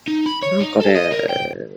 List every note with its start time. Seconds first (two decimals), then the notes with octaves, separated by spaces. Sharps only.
0.08 D#4
0.26 B5
0.43 C#5
0.61 D#4
0.81 A4
0.96 D#5
1.12 A#4
1.29 G5